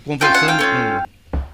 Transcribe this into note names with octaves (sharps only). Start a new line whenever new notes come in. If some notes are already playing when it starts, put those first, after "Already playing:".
A3 C#4 F4 G5
F#5
F5 G5
A3 C#4 F4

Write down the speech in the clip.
conversando com,